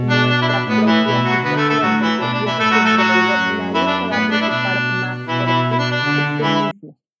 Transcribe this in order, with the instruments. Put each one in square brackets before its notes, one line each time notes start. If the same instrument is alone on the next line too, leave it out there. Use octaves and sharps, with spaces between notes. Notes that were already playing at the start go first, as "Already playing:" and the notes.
Already playing: [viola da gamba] B2
[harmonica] D4
D4
E4
D4
[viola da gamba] A2 [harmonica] B3
[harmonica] E3 E4
[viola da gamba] B2 [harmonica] E3 E4
[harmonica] F#3 F#4
[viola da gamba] D3 [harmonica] B3 B4
[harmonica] A3 A4
A3 A4
[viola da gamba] A2 [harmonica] F#3 F#4
[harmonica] E3 E4
[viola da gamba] B2 [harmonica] D4
[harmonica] D4
E3 E4
[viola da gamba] A2 [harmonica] A3 A4
[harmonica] F#3 F#4
A3 A4
F#3 F#4
[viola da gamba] F#2
[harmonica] E3 E4
D4
[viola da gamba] A2 [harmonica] B3
[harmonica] D4
E4
[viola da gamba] B2 [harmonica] D4
[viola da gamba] B2 [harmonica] E3 E4
[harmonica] E3 E4
E4
D4
D4
[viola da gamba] D3
[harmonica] E3 E4
E4